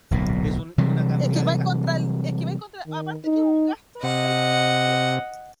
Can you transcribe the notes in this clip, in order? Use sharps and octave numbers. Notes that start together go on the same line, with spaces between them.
D1 B1 A#2
C3 E3 F#3 G3
D#3
D#4
C3 D#5 F#5